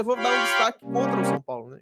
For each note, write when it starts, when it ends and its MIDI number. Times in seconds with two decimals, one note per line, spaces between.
0.16 0.63 65
0.16 0.63 67
0.16 0.63 73
0.16 0.63 77
0.16 0.63 79
0.16 0.63 83
0.84 1.34 48
0.84 1.34 55
0.84 1.34 58
0.84 1.34 61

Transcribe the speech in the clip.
Eu vou dar um destaque contra o São Paulo, né?